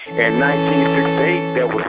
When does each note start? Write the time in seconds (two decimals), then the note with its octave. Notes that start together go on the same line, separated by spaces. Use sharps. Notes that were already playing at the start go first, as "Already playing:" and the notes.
0.11 E3 C#4 A4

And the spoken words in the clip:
In 1968, there were